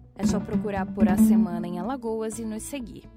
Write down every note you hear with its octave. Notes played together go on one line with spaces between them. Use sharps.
G3
F#3
G3
G3
A3
G3
A3